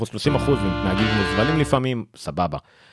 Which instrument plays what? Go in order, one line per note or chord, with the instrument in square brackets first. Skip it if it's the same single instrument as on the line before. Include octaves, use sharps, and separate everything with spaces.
[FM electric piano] C2 A2 F3 [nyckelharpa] D4 F4
[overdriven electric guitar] D3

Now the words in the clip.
30% ומתנהגים כמו זבלים לפעמים, סבבה.